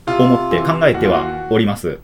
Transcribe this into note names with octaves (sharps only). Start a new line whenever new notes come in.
C3 F4
E3
D#2 F#4
F4
F#4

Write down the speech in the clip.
思って考えてはおります。